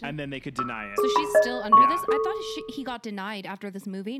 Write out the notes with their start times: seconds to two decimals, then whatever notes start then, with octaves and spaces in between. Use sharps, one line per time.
0.59 E6
0.98 G#4
1.16 B5
1.35 D#5
1.72 C#6
2.08 A4